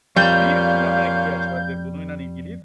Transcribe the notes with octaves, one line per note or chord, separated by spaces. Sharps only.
F2 A#2 G3 C#5 F5 G6